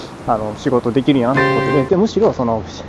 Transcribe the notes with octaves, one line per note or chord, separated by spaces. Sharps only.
C#3 G4 C5 A6